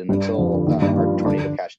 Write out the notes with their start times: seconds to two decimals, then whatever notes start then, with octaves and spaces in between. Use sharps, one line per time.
0.09 G2 G3
0.38 F2 F3
0.53 D3
0.67 D#2 D#3
0.82 G2 G3
0.97 F3 F4
1.26 D3 D4